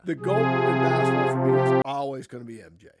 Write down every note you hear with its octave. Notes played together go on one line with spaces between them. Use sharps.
C3 F3 G#4
G4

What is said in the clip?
the goat in basketball for me is always going to be MJ.